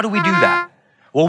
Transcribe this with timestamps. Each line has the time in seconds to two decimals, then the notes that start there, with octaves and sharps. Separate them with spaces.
0.15 F4
0.23 E4
0.31 F4